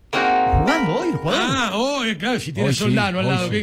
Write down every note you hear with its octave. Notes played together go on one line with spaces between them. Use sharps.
A#3 C4 D#4 F#4 G#4 F5
A#4 B5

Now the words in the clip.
Jugando hoy, el jugador. Ah, hoy, claro, si tiene hoy Soldano al lado, ¿qué sí.